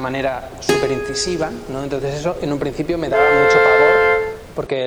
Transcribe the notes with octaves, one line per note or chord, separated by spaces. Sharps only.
G#4
A4 C5 F5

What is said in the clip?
manera súper incisiva, ¿no? Entonces eso en un principio me daba mucho pavor porque